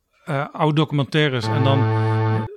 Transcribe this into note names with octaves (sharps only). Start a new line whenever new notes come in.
A2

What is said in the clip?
uh, oude documentaires. En dan uh,